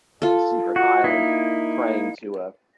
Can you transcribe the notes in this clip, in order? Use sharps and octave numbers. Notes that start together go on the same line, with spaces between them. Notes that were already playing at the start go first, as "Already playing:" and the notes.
F4 A4
F#4
A#3 D#4 E4